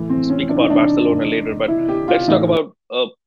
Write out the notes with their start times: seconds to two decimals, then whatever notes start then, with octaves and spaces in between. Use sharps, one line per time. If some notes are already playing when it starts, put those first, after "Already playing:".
Already playing: A2 E3
0.10 C4
0.30 C#4
0.49 D4
0.59 D#4
0.70 D4
1.68 E4
1.89 G4
2.08 F4
2.28 A2 E3 D#4